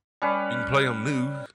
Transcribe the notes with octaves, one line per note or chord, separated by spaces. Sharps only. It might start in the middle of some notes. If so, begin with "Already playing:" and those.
G3 C#4 B4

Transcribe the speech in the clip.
You can play them new.